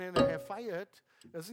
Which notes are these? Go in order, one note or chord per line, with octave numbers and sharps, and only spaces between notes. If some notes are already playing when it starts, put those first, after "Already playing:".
B2 C#4